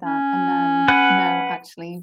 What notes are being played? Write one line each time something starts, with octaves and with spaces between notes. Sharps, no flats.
C#4
B4 F#5